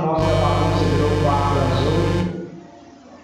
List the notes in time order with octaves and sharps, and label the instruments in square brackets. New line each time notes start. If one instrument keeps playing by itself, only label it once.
[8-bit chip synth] G1 F3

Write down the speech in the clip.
nosso da bagunça virou o quarto da Zoe,